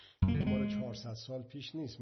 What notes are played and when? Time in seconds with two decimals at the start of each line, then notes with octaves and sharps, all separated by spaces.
0.22 F#2
0.28 A#3
0.34 D3
0.40 F#3
0.47 G#3